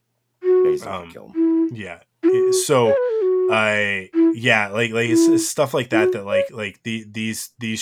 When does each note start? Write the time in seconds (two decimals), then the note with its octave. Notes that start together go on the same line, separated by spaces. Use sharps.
0.43 F#4
1.35 E4
2.23 E4
2.28 F#4
2.85 C#5
2.97 B4
3.10 A4
3.22 F#4
4.14 E4
5.07 E4
5.92 E4
6.00 F#4
6.31 C#5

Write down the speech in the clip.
yeah, he's not Um, kill him. yeah so i yeah like like it's, it's stuff like that that like like the these these